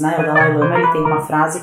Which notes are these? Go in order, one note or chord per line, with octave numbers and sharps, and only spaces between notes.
E3 B4
D5
C3 C#5
E3 C5
A#4
E3 B4
C#2 A#4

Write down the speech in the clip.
né? O Dalai Lama ele tem uma frase